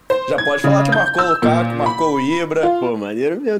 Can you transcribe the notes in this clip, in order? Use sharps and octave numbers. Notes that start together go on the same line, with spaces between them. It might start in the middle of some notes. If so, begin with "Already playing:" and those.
C5
G#6
C#3
G6
E6
A#2
B5
F4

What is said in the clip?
Já pode falar que marcou o Lukaku, marcou o Ibra. Pô, maneiro mesmo.